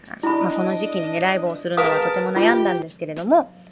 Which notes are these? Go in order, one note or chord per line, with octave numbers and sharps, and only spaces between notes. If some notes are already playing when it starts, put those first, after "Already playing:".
D4 E4 D#5 B5
G#4 A#4 B4 F5 A5 D#6
F4 G4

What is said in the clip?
まあ、この時期にねライブをするのはとても悩んだんですけれども、